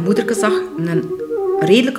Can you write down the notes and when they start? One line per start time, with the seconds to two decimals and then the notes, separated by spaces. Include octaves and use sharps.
0.05 A#4
0.15 G4
0.26 A#4
0.36 G4
0.46 F#4
0.71 D4
0.77 E4
0.93 F#4
1.08 F#4
1.18 A#4
1.29 A#4
1.37 G4
1.45 F#4
1.53 G4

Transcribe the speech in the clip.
moederkezag, een redelijk